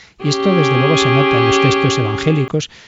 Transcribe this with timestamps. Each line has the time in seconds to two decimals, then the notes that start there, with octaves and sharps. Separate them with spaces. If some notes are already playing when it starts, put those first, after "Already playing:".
0.24 C#4 G4 G#4